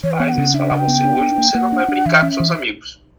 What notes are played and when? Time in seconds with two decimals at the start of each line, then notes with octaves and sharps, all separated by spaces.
0.03 E3 C#5
0.11 B4
0.19 B3 C#5
0.28 G5
0.32 F#5
0.38 C#3
0.54 D4 E5
0.71 C#3
0.79 G5
0.88 B3
1.04 D4
1.21 D4
1.38 A#3
1.55 A#3 F#5
1.72 D4
1.88 D4
2.05 E3 E5
2.22 C#4
2.31 E5
2.40 E3